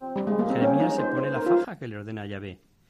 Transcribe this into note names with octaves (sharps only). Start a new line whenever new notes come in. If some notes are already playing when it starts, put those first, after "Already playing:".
Already playing: C4
G3
G#3
A#3
C4
C#4
D#4
C5
C5
A#4
F4